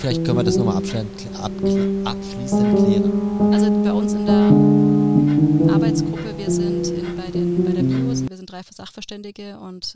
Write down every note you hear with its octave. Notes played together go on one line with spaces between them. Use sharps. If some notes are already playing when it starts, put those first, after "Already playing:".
E3
F#3
F#3
G3
G3
G#3
G3
G#3
G#3
D3
D3
D#3
E3
F3
F3
F#3
C3